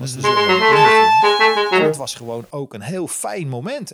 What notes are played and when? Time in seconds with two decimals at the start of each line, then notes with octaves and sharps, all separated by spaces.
0.24 G#3 C6
0.36 G#3
0.48 F#3
0.61 A3
0.72 G#3 A5
0.85 A3
1.23 G#3 G#5
1.40 A3
1.56 G#3
1.72 F#3
1.80 D#3